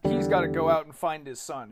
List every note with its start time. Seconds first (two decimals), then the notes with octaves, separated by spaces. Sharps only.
0.04 E2 D3 G3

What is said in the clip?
he's got to go out and find his son.